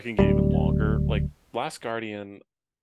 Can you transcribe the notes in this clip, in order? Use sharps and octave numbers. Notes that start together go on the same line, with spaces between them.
D1 G3